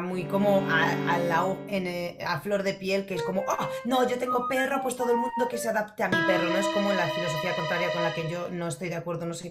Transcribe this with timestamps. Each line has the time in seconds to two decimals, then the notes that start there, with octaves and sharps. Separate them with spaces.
0.13 D3 G3 C#4
3.13 A#4
3.35 C5
3.88 D#5
4.26 D#6
4.56 G#6
4.71 G5
5.00 A#5
5.52 D5
6.12 E4 D#5 B5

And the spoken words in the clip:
muy como a, a, eh, a flor de piel que es como, oh, no, yo tengo perro, pues todo el mundo que se adapte a mi perro, ¿no? Es como la filosofía contraria con la que yo no estoy de acuerdo, no soy